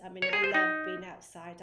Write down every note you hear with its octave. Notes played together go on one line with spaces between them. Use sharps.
C#5
G#4
C5
D#4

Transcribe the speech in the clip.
I mean, I love being outside.